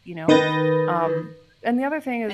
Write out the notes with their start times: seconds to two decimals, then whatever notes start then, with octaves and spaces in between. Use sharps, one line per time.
0.28 D#3 B4 D#6 G6 A6 A#6